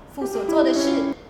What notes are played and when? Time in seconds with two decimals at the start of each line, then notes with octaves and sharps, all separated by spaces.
0.21 G4
0.48 E4
0.76 C#4